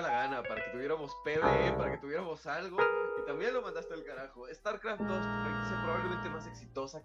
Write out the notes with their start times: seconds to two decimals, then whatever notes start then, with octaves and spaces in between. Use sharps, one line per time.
0.09 G#5
0.45 C5 C#5
0.57 B4 E5
1.09 B5
1.42 C2 C#3 G#3 G#5 A5 E6
2.78 G#4 A#4 B4 D#6 F6
5.00 A#1 E3 G#3 A#3 A4 A#5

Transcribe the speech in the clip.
la gana, para que tuviéramos PvE, para que tuviéramos algo, y también lo mandaste al carajo. StarCraft 2, tu franquicia probablemente más exitosa